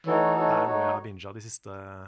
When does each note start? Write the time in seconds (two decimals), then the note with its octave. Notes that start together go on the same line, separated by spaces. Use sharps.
0.06 E3 A3 D#4 F#4 A4 C#5
0.36 A3 D#4 F#4 A4 C#5
0.65 A3 D#4 F#4 C#5